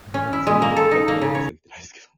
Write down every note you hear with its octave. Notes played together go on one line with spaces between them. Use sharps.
C#4
E4
G#3
A#3
A4
D#4
A#3
C#3
C#5